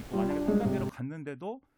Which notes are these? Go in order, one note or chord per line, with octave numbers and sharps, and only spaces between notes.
G3 F4
D4
G3 G#3
C3